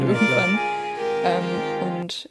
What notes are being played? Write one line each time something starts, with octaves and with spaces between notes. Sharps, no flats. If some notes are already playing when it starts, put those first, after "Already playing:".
Already playing: D3 G#3 D4 F4
A#4 D5
G#4
D#3 G#3 C4 F4 G4 A#4
G4 A#4